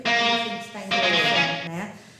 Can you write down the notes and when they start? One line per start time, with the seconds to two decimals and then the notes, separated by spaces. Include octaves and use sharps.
0.06 A#3
0.92 A#3
1.03 G#3
1.13 G#3
1.24 A#3
1.35 C#4